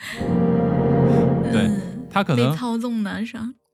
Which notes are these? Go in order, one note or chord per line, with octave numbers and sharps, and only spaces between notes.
F1 C#3 G3 A#3